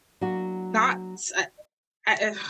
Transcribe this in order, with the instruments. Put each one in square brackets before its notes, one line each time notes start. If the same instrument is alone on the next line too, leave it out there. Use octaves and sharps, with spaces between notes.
[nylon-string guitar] F#3 A#3 D4 F#4